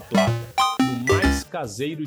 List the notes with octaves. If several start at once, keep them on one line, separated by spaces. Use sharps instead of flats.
G3 E5
A#2
G5 C6 D#6
C4
G2 G4 B6
C#2 C#4 A6